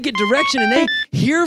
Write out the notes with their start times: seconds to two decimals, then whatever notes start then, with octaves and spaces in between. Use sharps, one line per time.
0.15 C6
0.37 C#6
0.58 G5
0.76 E4
0.88 A6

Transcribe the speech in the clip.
get direction and they hear